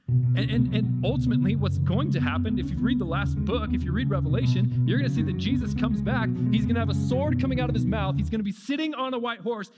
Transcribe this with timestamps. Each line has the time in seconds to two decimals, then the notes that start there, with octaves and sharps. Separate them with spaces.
0.08 B2
0.23 B2
0.38 C#2 C#4
0.52 B2 B3
0.68 B2 F#3
0.83 B2 F#3
0.98 C#2
1.12 B2
1.28 C#3 B3
1.43 F#2
1.57 F#2
1.72 C#3
1.87 C#3 F#3
2.02 C#3 G#3
2.17 F#2 B3
2.31 F#2 B3
2.47 C#2 B3
2.62 C#2 C#4
2.76 C#2 B3
2.92 C#2
3.07 C#3
3.22 D#2
3.36 D#2 G#3
3.51 D#2 C#4
3.66 D#2 B3
3.82 C#3 F#3
3.96 C#3
4.11 D#2
4.26 B2 F#3
4.42 B2
4.56 B2
4.71 B2
4.86 C#3 G#3
5.01 C#3 F#3
5.16 F#2 D#3
5.31 F#2 F#3
5.45 C#2 B3
5.61 C#2 G#3
5.76 C#2 B3
5.90 C#2 G#3
6.05 B2 G#3
6.21 B2 F#3
6.35 B2 F#3
6.46 G#3
6.50 C#2
6.57 G#3
6.65 F#2 B3
6.80 C#3 G#3
6.95 F#2 G#3
7.10 F#2 F#3
7.25 B2 D#3
7.40 C#2 F#3
7.55 C#2 D#3
7.70 B2
7.85 D#2
7.99 C#3
8.15 D#2